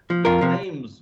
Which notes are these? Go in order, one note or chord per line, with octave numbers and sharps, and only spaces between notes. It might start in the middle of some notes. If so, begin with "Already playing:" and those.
F3
F2 F4 A#4
C3 F3